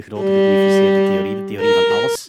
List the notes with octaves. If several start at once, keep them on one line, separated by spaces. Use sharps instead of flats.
G3
A#4